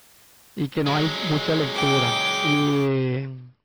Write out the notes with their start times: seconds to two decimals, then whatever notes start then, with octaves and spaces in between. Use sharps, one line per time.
0.86 F#3 G#3
1.75 G5 D6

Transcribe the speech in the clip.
y que no hay mucha lectura y